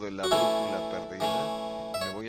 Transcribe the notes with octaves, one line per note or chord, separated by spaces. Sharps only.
F#4
E3 A3 C#4 E4 A4
E3 A3 C#4
E5
C#5